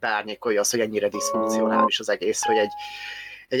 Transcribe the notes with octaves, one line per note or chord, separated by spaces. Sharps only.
C#5
A2
A4
C3
G#5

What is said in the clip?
beárnyékolja az, hogy ennyire diszfunkcionális az egész, hogy egy, egy,